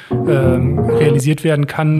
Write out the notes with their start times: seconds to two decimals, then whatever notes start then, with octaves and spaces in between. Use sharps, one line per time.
0.11 B2 A#3 C#4 F#4
0.27 F4
0.44 F2 F3 B3
0.77 A#2 F#3 A#3 G#4
0.89 A#4
1.00 F#4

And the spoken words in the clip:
ähm, realisiert werden kann.